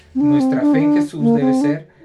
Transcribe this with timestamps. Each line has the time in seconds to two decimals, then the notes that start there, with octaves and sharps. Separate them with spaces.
0.15 C4
0.21 D4
0.40 C4
0.61 D4
0.74 C4
0.80 D4
1.20 A#3
1.40 C4
1.61 D4